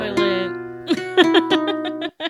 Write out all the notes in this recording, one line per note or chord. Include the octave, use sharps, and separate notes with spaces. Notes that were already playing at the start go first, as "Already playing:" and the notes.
Already playing: B2
F4
F#4
E4
D#4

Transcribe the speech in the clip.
toilet.